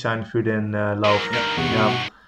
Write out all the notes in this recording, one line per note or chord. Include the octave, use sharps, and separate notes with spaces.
E3 F#3 A#4 A#5
G2 D#3 F6
E2 C3 F#5 C#6
B2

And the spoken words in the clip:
sein für den äh, Lauf. Ja, ja,